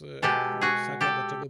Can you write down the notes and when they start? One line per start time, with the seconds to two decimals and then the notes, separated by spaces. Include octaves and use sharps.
0.22 B2 G#3 G4 A4
0.61 F#4 G#4
1.01 G4 A4